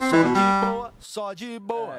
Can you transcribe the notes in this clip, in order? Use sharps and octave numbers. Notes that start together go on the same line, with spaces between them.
C4
E3
B2
G3